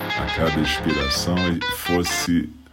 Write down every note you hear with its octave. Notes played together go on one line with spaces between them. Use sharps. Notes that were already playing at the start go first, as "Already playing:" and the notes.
Already playing: G#2 F3 G#3 C4
G#4
G#4
G4
G4
C5
D5
C5
B4
G4
G4
D3 F4